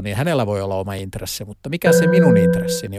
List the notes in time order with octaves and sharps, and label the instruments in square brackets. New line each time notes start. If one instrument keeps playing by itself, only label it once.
[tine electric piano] F3 B4 G6